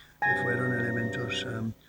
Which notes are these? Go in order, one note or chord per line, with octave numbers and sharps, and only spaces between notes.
G2 C3 F#3 G#5 A#6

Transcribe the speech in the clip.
que fueron elementos um,